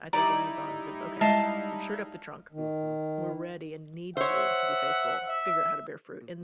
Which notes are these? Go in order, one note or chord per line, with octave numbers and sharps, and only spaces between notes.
G3 D#4 E4 D5 A#5
G#3 D#5 F5 A5
D#3
C5 C#5 E5 F#5
E5